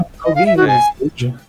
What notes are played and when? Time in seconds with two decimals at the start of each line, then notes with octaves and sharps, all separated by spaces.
0.24 D#5
0.35 F5
0.46 E5
0.57 F#4
0.68 G#5